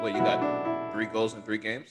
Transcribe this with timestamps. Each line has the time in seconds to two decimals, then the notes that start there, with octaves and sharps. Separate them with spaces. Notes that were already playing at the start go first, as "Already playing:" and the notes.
Already playing: E4
0.14 F#4
0.18 B2 F#3 A3 E4
0.42 D4
0.65 E4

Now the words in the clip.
What you got? Three goals in three games,